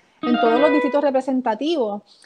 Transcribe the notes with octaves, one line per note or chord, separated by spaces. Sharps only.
D#4
F5
D#4
B4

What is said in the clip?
en todos los distritos representativos.